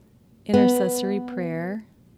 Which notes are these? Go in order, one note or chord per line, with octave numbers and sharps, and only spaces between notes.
B3